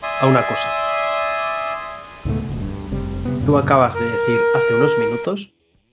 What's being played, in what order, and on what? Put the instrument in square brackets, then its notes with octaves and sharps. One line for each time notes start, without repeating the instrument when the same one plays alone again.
[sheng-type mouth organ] D5 E5 G#5 C6 D#6
[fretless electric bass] C#2 G#2 B2 A3
D#1 D2
G2
F1 C3 G3
C3 B3
F#2 A#2 C#3
[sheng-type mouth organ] A#4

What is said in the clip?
a una cosa. Tú acabas de decir hace unos minutos